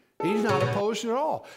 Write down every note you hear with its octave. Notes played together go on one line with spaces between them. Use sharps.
A4
G#4
F#4
C#3 F#4
B2 F#4